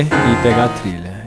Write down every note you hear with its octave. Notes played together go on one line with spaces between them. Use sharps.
F1 C#2 D#3 F3 G#4 F#6
A2 D#3 D#4 F#5